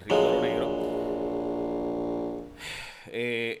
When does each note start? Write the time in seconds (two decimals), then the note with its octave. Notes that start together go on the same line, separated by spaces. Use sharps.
0.10 A#1 F3 F#3 G#3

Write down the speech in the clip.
río Toro Negro. Eh,